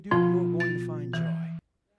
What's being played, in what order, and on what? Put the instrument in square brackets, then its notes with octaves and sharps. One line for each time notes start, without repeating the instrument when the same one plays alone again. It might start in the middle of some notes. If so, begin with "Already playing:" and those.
[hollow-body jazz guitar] B2 F4 C6 [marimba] F3
[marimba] A6
E3